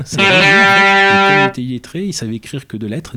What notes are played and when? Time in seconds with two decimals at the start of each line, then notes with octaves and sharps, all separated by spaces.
0.19 G3
0.30 F#3
0.40 G3